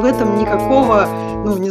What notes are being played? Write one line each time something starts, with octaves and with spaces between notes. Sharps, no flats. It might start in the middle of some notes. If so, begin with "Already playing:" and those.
Already playing: A3
A#2
A2 G#3
E3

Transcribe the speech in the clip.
в этом никакого, ну, не